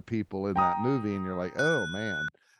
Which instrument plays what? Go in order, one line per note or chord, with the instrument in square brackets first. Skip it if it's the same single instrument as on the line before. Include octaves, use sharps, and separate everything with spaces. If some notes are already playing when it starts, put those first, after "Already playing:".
[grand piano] G5 A#5 D#6
[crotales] F#6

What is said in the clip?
people in that movie, and you're like, oh man,